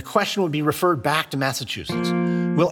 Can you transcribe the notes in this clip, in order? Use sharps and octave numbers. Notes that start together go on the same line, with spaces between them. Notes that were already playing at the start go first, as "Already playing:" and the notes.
F3 A#3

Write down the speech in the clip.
question would be referred back to Massachusetts. Will